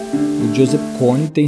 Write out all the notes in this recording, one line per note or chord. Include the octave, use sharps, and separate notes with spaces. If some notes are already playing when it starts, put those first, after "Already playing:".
Already playing: A3 G4
D3
A3
A3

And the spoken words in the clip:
o Joseph Kony tem